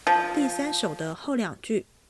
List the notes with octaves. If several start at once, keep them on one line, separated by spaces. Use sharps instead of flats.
F3